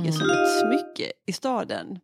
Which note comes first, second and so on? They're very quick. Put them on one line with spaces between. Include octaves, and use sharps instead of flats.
D#4 G4 F4 F5 D#5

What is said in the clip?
mm. som ett smycke i staden.